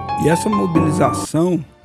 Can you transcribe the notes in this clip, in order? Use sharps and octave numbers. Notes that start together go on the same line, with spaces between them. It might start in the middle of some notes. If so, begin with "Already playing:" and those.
Already playing: F1 G5 C#6
G#5
A5
C6
G1 G2 D#3 F#3 C#6
D6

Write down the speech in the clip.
E essa mobilização,